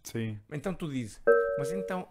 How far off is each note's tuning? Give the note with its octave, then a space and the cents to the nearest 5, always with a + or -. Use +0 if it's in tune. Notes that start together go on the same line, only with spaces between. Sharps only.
A#4 +0 C#5 +25